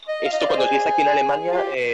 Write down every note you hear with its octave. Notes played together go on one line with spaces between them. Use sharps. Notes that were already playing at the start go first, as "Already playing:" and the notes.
D#5
F5
D#5
D5
C5
G#4
F4
G4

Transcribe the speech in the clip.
Esto cuando se dice aquí en Alemania,